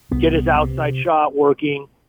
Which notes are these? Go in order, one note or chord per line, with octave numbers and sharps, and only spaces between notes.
C2 B3
C3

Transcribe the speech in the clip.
get his outside shot working,